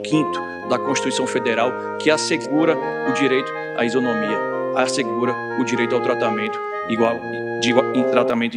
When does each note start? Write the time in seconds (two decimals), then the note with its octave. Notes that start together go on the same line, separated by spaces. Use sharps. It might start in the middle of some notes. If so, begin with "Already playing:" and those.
Already playing: G#2
0.12 F4
0.24 F2
0.36 G#5
0.61 G#2 F4
0.85 A#4
1.10 A#4
1.35 D#4
1.59 A#4
1.83 A#4
2.07 A#2 A#4
2.32 A#4
2.44 C3
2.56 A#3
2.82 D#3 G#5
3.05 D#5
3.30 C5
3.55 G#5
3.79 G#5
4.04 D#5
4.28 C3 A#4
4.52 F4
4.76 F4
5.01 A#2 F4
5.25 G#5
5.50 A#4
5.74 G#4
5.99 G#5
6.24 G#4
6.47 G#4
6.72 D#5
6.84 F2
6.97 G#5
7.21 A#2 G#5
7.46 G#5
7.70 G#4
7.95 C3 G#4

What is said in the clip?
5 da Constituição Federal, que assegura o direito à isonomia, assegura o direito ao tratamento igual, de em tratamento